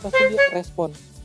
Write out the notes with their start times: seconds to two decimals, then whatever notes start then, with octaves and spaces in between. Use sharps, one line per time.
0.13 C5
0.37 C#5